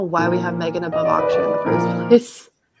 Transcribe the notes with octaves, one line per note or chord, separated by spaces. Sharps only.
A#2 F3 A#4
D#5
D5
B4
D5
A#2 F3 A#4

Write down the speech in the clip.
why we have Megan above Akshay in the first place.